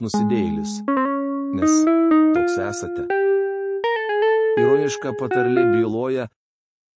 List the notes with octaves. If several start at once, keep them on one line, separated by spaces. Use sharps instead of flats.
G#3
C#4
C4
C#4
D#4
E4
D#4
F4
G4
A#4
A4
G#4
A4
G#4
F#4
F4